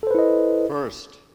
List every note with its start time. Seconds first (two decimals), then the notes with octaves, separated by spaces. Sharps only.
0.03 A4
0.07 C5
0.11 B4
0.15 E4
0.19 D#5